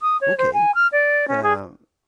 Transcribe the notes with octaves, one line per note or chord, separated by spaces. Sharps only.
D#6
C#5
C5
G#5
F6
D5
C#4
G#4